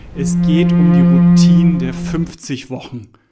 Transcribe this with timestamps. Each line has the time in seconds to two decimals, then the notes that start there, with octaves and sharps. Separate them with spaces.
0.13 F3